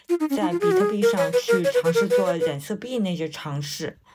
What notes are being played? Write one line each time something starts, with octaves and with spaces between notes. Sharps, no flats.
F4
D#4
C#4
D#4
F4
G#4
F#4
G#4
A#4
C#5
B4
A#4
C#5
B4
B4
A#4
B4
C#5
B4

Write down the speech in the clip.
在比特币上去尝试做染色币那些尝试，